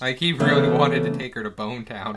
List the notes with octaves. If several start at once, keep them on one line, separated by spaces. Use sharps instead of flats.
C#3 E3 A3 B3 C4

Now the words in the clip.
Like he really wanted to take her to Bone Town.